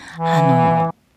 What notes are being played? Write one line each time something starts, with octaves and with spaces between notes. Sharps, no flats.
E3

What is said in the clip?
あの、